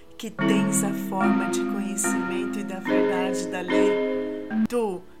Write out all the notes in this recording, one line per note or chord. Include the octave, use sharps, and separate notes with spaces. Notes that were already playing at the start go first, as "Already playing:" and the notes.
D#3 G3 C4 E4 A4
G#3 C4 F4
G#3 C4 F4
C4 D#4 G#4 C5 D#5
C4 D#4 G#4 C5 D#5
A3